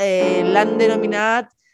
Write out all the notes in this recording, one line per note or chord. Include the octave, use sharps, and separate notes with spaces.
F3 G#3 A#3 D4 F4 A4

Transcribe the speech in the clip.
eh, l'han denominat